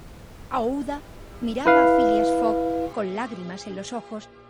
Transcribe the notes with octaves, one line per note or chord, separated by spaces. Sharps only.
E4 B4 F5